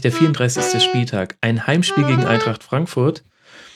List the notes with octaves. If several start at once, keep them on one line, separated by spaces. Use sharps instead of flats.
E4
B3 D4 F#4
G4
D4
E4
F#4
G4
A4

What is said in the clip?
der 34. Spieltag. Ein Heimspiel gegen Eintracht Frankfurt.